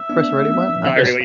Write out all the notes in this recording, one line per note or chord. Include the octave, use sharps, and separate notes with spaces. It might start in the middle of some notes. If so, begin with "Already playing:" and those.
Already playing: E5
B3 D4
A3 C4
B3 D4
F3